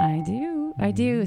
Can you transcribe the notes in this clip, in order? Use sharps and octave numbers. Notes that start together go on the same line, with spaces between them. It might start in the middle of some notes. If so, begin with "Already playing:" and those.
Already playing: G5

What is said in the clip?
I do. I do.